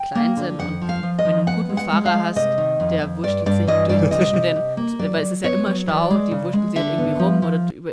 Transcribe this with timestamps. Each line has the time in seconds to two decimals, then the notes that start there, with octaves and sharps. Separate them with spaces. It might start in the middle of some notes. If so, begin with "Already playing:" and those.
Already playing: G5
0.15 A#3
0.37 D3
0.59 F2 F#5
0.82 F3
0.89 F5
1.03 F3
1.19 D#5
1.25 F3
1.47 B3 F#5
1.69 G#3
1.77 F#5
1.92 G#3
2.06 F5
2.13 G#3
2.36 C3 D#5
2.58 D#3
2.80 F2
3.01 F2
3.24 G2 D5
3.46 G2 D5
3.67 E3 D#5
3.89 G2 D5
4.11 C3 D#5
4.33 C3
4.56 C3
4.77 A#3
4.99 F#3 D5
5.22 F#3
5.44 B3 C#5
5.66 F#3
5.87 E3 D5
6.10 G#3
6.31 C#3
6.53 G#3
6.76 D3 E5
6.98 B3
7.20 F3
7.42 F3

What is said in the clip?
klein sind und wenn du einen guten Fahrer hast, der wurschtelt sich durch zwischen den, weil es ist ja immer Stau, die wurschteln sich halt irgendwie Ja. rum oder über